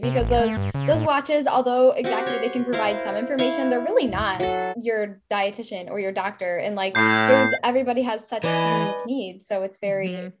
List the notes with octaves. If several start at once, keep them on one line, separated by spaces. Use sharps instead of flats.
C3
A1
A3
G2
C#3
A2
C4 F#4 G4
C#5 C6
E4 A#4 C5 F5
E4 F5 C#6
F#3 A4
A2 G6 C7
E3 B4 D5 D#5 G#5 B5